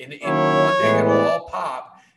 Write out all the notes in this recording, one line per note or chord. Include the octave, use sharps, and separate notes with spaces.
D#3 F#3 A#3 C#4 E4 C#5
A2 E3 G#3 B3
D5